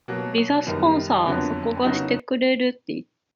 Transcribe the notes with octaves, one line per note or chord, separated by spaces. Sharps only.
B2 F#3 A#3
F#2 D#3 G3 B3 D#4
F2 D3 F#3 B3
C#3 F#3 B3 D#4 F#4